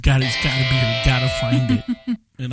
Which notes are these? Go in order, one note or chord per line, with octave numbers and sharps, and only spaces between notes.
E5 G5